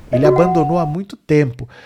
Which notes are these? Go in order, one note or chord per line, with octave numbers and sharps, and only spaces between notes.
D#5
F#4
F#5